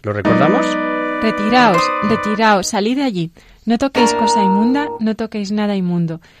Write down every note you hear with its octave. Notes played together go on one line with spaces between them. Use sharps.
F#3 G#3 B3 D#4 B4 D5
C5 D#6
A2 A#3 D4 A#4 A#5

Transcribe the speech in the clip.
¿Lo recordamos? Retiraos, retiraos, salid de allí. No toquéis cosa inmunda, no toquéis nada inmundo.